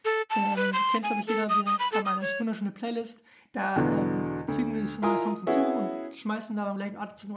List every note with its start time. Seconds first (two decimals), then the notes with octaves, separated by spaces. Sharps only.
0.05 A4
0.30 A5
0.56 B4
0.73 C6
1.03 G#5
1.27 A4
1.49 D#6
1.66 D#6
1.79 B5
1.92 A4
2.06 D#6
2.21 C#5
3.76 E2 B2 D3 F#3
4.48 D2
5.02 E4 F4 A#4 G#5 D#6
5.47 B3 C#4 E4 F#4 G#4